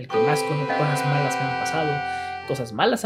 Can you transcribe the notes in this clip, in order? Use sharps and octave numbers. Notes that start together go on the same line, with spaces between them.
C4 G4 A4 B4 G5 C#6
C#4 G4 D#5 F5 F#5